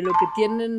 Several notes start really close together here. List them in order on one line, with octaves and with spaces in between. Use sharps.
D6 C6 A5 A#5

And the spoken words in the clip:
lo que tienen